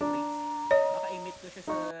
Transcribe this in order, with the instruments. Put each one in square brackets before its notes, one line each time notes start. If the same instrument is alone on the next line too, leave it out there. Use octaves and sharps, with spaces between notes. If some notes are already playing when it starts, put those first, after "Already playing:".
[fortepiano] D4 [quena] A#5
[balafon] C#5 [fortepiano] D#5
[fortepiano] D#4 C#6